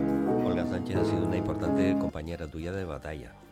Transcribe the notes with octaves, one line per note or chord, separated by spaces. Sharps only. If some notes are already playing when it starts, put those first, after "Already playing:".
Already playing: C#2 C#3 E3 G#3
B2 A3 D#4 F#4
G#2 E3 A3 D#4
C#3 G#3 C#4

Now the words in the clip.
Olga Sánchez ha sido una importante compañera tuya de batalla.